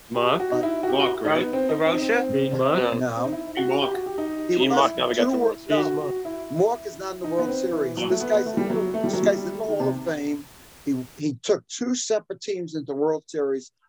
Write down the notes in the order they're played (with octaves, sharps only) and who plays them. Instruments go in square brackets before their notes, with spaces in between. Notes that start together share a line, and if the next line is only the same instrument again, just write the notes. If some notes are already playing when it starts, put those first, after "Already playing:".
[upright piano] G4
F#4
D#4
E4
F#4
G4
F#4
D#4
B3
C4
D#4
C4
D#4
C4
C4
D#4
E4
F#4
G4
F#4
G4
D#4
E4
F#4
F#4
E4
D#4
B3
C4
E3
F#3
A3
B3
B3
A3
G3
F#3
A3
G3
F#3
G3
D#3
C3